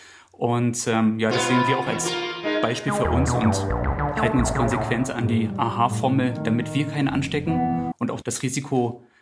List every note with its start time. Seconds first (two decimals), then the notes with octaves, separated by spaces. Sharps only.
1.31 B2 B3 F4
1.86 E2
2.03 A#3 F4 A#4
2.43 G#3 D#4 A#4
2.88 G#3
3.05 E2
3.27 B2
3.43 G2
3.70 A#1
3.84 C#2
3.99 D3
4.17 A3
4.39 A#1
4.55 C#3
4.72 A2
5.18 G#2
5.49 G3
5.87 A2
6.26 A2 D#3
7.07 F1
7.47 E3 B3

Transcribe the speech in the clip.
Und ähm, ja, das sehen wir auch als Beispiel für uns und halten uns konsequent an die AHA-Formel, damit wir keinen anstecken und auch das Risiko